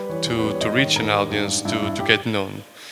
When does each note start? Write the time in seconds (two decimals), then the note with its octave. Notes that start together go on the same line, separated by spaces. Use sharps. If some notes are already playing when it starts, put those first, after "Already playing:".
Already playing: G3 B4
0.09 E3 C#5
0.27 E2
0.39 B4
0.44 G3
0.50 C#5
0.61 G#2 D#5
0.73 C#5
0.78 D#3
0.96 G#2 A#4
1.13 G#2 G4
1.30 G2
1.48 G2
1.65 G2 E4
1.82 G2 E4
2.00 G4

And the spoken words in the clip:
to, to reach an audience, to, to get known.